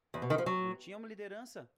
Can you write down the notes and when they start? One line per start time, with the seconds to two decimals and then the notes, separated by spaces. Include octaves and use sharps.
0.14 E2
0.22 B2
0.30 D#3
0.38 F3
0.46 F#3